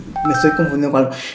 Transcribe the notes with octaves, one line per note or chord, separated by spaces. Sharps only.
G5
E6
G6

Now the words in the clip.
me estoy confundiendo con algo.